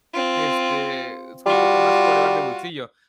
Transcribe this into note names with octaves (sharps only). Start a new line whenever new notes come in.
C4 F4
G3 F4 F#4